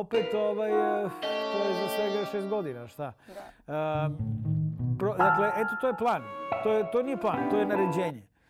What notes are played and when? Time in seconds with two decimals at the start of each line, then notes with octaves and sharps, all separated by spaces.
0.14 A#4 B4 F5
0.69 D#4 F4 F#4
1.23 A3 C#4 G4 D#5
3.95 D3
4.19 A2
4.45 D#3
4.79 B2
5.19 G#5 A5 E6 F6
6.15 C#5
6.52 E5
7.05 F4
7.34 B3 C#4 D4 G4
7.73 E4 F4 B4 A5